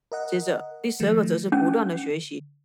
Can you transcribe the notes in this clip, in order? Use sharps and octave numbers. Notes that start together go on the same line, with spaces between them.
A#4 D#5 F#5
D#3 F3 A3
C#4 F#5